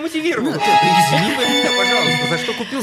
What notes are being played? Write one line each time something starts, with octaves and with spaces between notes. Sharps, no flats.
G#4 E5 G#5 A#5 E6
B3 A6 C#7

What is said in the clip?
мотивировал. Ну, ты- Извини меня, пожалуйста. За что купил,